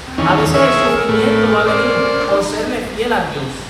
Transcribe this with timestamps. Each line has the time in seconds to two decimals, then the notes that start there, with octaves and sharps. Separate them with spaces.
0.18 E2 D#3 C#4
0.54 G#4 A#4 C#5 E5
1.09 A2 A3
1.67 C5 D5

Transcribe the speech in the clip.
A veces el sufrimiento va a venir por serle fiel a Dios.